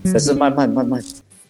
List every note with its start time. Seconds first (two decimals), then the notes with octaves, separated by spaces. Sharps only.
0.05 F#3
0.15 D3
0.26 D4
0.36 C#4